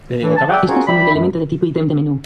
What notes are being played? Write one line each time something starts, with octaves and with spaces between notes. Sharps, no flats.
E3 D4
A5
G#4 D5 E5 F#5 G5
C#4 F4 F#4 G#4 A#4 G#5
D5 E5 G5 B5
C#2 F#2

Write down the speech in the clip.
Le digo que abajo. Estás en un elemento de tipo ítem de menú.